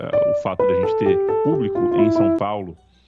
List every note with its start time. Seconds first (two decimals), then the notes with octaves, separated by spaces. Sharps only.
0.13 D5
0.59 B4
0.83 A4
1.06 G4
1.29 A4
1.52 G4
1.75 F4
1.91 F4
1.98 E4
2.16 E4